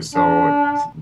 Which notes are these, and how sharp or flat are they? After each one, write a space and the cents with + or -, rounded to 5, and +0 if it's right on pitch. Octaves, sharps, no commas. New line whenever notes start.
D4 -25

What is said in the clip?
So